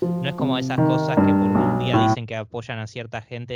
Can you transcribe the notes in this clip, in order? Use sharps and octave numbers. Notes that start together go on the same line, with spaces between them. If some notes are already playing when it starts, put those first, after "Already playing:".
F3
C3
D#3
G2
B1
A2